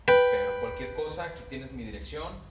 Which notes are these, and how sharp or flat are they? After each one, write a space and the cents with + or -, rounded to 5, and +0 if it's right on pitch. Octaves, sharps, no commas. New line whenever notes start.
B4 +0 G5 +0